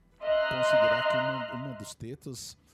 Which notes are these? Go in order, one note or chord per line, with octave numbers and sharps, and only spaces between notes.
D#5 E5 A#5 C6 F6 F#6